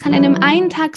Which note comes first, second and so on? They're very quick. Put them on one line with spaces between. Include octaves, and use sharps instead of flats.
F#3 E3 G3 E4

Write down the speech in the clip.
kann an dem einen Tag